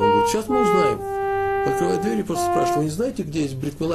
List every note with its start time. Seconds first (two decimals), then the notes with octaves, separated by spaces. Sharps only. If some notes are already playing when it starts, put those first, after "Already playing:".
Already playing: A#4
0.50 G#4
0.97 G4
2.35 F4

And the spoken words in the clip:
Он говорит, сейчас мы узнаем. Открывает дверь и просто спрашивает, вы не знаете, где есть Бритмила?